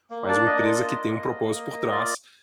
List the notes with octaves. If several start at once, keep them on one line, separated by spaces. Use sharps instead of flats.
A#3
D4 D5
A#3 D#5
F4
A#3
A#3
A#3
A#3
A#3
A#3
F4 D5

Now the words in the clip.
mas uma empresa que tem um propósito por trás